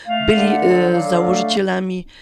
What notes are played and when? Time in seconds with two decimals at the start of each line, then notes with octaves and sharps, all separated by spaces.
0.07 A3 F5
0.35 D3
0.50 F#5
0.64 F#3
0.92 D3 F5
1.22 A3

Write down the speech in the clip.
byli e, założycielami